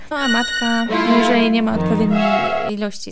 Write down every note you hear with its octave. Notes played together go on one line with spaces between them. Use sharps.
F#6 A#6
G3 A3 E4 F4
F2 D#3
F#4 G#4 E5 F5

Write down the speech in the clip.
no a matka, no jeżeli nie ma odpowiedniej ilości